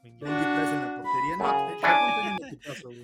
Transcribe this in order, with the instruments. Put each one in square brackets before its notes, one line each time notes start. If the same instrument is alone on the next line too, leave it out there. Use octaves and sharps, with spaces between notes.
[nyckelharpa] D4 F#4
B5
[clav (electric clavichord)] F#2 C#3 [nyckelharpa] G#4
[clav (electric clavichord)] C#4 D4 E4 [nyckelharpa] G#5 D6